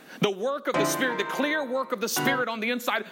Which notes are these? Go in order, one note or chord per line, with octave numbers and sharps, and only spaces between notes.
D3 F3 G#3 C4 D4 E4 C5
A#4
C2 B2 D3 F#4 B4 F7